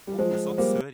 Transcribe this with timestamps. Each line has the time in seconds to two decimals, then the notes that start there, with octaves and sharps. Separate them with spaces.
0.07 G3
0.18 F3 G#3 C5
0.58 G3 A#3 C5